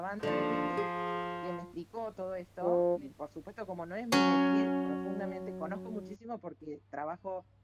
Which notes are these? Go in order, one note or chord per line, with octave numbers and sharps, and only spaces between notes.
D#2 D3 F3
G#4
F3
F#3 C#4